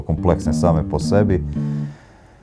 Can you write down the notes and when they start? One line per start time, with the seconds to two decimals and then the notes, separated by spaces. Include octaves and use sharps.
0.18 G2
0.45 D#3 A#3
0.73 G2
1.01 D#3 A#3
1.28 D2
1.56 D3 A3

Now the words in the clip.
kompleksne same po sebi.